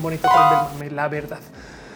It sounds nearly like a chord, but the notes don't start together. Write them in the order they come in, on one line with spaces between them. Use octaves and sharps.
F#5 C6 B5 F5 D#6